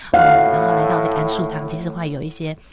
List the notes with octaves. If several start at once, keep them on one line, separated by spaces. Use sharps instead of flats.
A2 F5 F#5